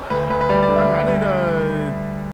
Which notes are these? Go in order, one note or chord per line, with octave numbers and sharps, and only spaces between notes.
D2 B4
D2 B4
B4
G3 D5
D5
D3
E5
G3
G3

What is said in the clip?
刚才那个